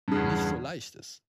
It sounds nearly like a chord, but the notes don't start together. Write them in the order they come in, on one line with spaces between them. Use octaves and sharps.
G2 C#3 E2